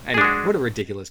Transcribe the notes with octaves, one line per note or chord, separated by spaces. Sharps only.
G#3 D4 F#4 G#4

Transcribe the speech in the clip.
Anyway, what a ridiculous